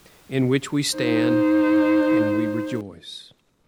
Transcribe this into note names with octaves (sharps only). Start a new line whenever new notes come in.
D#4 C5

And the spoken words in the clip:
in which we stand and we rejoice